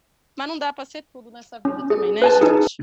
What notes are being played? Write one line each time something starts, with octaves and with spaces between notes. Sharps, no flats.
C#4
G#4
B4 G#5 A5
D#4 G#4